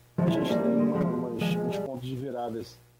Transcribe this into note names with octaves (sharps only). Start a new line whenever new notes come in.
F3 G#3
E4
C#4
C4
G3 A#3
G#3
G3
F3 G#3
F3 G#3
G3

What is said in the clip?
a gente tem uma, umas, uns pontos de viradas